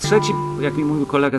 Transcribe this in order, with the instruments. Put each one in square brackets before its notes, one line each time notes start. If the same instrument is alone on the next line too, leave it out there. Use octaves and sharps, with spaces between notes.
[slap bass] D3 [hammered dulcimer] G3 [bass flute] F4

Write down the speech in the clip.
trzeci, jak mi mówił kolega